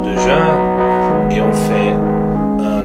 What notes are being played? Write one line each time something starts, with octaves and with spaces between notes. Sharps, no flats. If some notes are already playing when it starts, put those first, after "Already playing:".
Already playing: F#3 B3 D#4
F#3 B3 D#4
F#3 B3 D#4
F#3 B3 D#4
D#3 G#3 B3
D#3 G#3 B3
D#3 G#3 B3
D#3 G#3 B3
G#3 C#4 G#4
G#3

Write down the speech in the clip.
de gens et on fait un